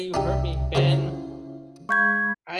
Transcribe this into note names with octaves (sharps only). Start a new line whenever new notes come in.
C2 D4 D#4 G4 E5
C#3 F#3 C#4 E4 F4 C5
G#3 F5 B5 C#6 G6 G#6